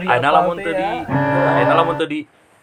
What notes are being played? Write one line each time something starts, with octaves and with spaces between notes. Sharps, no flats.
C#3 D4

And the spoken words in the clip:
lamun teh teu di ya. ayeuna lamun teu di